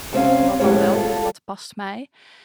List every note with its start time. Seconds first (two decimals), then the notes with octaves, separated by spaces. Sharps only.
0.13 C3 C4 C#4 F5
0.60 D2 A2 G3 G#3 B3 C#5
0.94 F4 A4